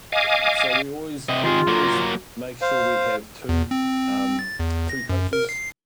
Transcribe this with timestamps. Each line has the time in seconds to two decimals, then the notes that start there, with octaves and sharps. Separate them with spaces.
0.12 D#5 F5 G#5 D6
1.29 C3 D#5
1.44 D#3 F4 G#4
1.68 F#3 A#3
2.61 C5 F5
3.49 E2
3.71 C4
4.39 A6
4.59 E2
4.89 A#6
5.09 F#2
5.33 A#4
5.49 C7